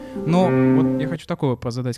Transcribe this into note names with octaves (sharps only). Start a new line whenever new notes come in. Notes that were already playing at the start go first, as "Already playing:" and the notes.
Already playing: C4 D4
G3
A#3
C3 C4
D4
C4